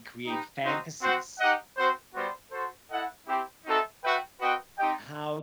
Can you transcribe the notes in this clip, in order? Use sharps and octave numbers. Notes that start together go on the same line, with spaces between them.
D#4 G4 B4
C4 D#4 F#4 C5
C4 F#4 C5 F#5
D#4 G4 D#5 F#5
C4 F#4 C5
G3 B3 F#4 C5
F#4 A4 C5
E4 A4 D#5 F#5
C4 E4 G4
C4 D#4 F#4 A4 E5
F#4 B4 E5 G5
C4 F#4 B4 D#5 G5
C4 D#4 G4 D#5 G5